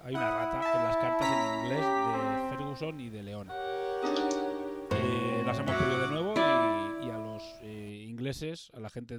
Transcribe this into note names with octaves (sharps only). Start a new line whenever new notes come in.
E4 F#5 D#6
E5 A5
C#4 A#5 B6
G4
C4
G4 A#4 C#5 F#5
D4 D#4 G#4
A2 F#4 C5
C4 C#5
A2 F#3 F#4 E5 F#5 C#6 D6
E4 D5